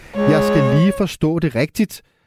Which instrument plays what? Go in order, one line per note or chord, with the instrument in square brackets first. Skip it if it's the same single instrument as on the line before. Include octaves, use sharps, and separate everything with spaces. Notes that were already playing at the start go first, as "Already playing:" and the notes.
[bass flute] G#3 [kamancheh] C#5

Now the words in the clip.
Jeg skal lige forstå det rigtigt